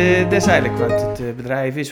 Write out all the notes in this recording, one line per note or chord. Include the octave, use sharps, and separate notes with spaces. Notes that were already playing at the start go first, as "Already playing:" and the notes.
Already playing: G#2 F3 G#3
F4
D#4
F4
G#2 G#3 C4 G#4
A#4
D#5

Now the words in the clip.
dat is eigenlijk wat het bedrijf is.